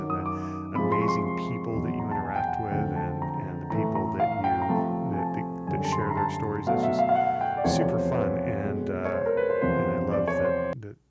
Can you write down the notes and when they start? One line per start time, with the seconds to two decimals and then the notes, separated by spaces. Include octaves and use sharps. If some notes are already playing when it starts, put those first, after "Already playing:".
Already playing: F#2 D#3 F#3 D6
0.10 D#6
0.26 D6
0.75 C3 F3 G#3 B5
0.92 C6
1.01 C#6
1.08 C6
1.74 E2 B2 F#3
2.00 A#5
2.11 A5
2.24 G#5
2.36 G5
2.47 F#5
2.72 F2 D3 F#3 A3 G5
2.96 A5
3.22 A#5
3.70 A2 E3 A3 A#5
3.95 A#5
4.20 F5
4.44 G5
4.62 A#5
4.69 C3 F3 A3 A5
5.13 G#5
5.19 A5
5.67 F#2 D3 G3 G#5
5.85 A5
5.92 C6
6.01 B5
6.11 A#5
6.17 A5
6.66 B2 F#3 A3 F5
6.83 E5
6.99 F5
7.09 F5
7.15 F#5
7.41 G5
7.57 D5
7.64 E2 C3 F3 A3 C#5
7.81 C#5
7.98 C5
8.14 B4
8.63 B2 G#3
9.05 C#5
9.13 C5
9.26 A#4
9.37 B4
9.50 C5
9.61 E2 C3 F3 C5
10.12 D5
10.28 C#5
10.44 C5